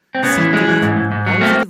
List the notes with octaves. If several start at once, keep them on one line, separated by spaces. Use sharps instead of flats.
C4
C#3 B3 C#4
E3
G#3
E3
G#2
G#2
G#2
F#3
A3 A#3 C4